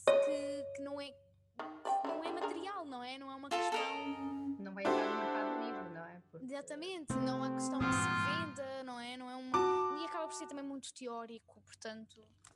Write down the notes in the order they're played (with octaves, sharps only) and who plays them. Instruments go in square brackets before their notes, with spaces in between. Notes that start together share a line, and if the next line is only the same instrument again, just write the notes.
[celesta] C#5 [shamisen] D#5
[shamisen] D#3
D5 E5 G5
D3 F#3 E4
D3 G3
D4 G#4 A#4
[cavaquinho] F4 A4 A5
A4 A#4 D#5
[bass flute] C#4
[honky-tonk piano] D4 E4 F#4 G4 A4 C5
[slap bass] C3 A3 B3 [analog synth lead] C4
[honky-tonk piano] G#1 E2 D#6 [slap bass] G2 A#2 E3 [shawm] F4
[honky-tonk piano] F#4 A5 D6